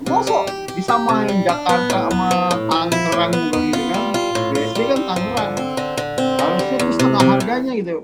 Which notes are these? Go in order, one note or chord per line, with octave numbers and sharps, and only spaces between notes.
C3
G3
G4
G4
G4
C3
G3
D4
B3
A2
B3
F3
A2
F3
E4
A2
B3
B3
F4
G3
F4
A2
F4
G3
C4
F3
D3
C4
D3
D3
C4
D3
G3
E2
C3
C3
E2